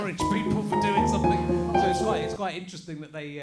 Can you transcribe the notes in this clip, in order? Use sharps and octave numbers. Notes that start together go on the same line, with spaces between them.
D#3 B5
G#3
G#3 A#5
D#2 A5
F3 G#5
F3
F3 G5
A3